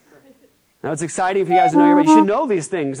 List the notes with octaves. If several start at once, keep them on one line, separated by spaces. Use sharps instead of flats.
F#5
D4
D#4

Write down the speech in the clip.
Now it's exciting for you guys to know your, you should know these things.